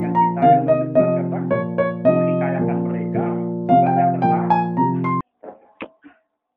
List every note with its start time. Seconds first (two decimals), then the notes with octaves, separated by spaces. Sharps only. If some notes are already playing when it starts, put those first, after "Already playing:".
Already playing: A#2 F3
0.15 A#5
0.41 C3 D#3 F5
0.68 D#5
0.95 C3 F3 D#5
1.51 A#2 F3 C#5
1.78 C#5
2.04 C3 F3 D#5
2.59 A#2 F3
3.14 A#2 F3
3.69 C3 F3 F5
3.86 G5
3.96 F5
4.22 A#2 F3 G5
4.50 G#5
4.77 C3 F3 A#5
5.04 C6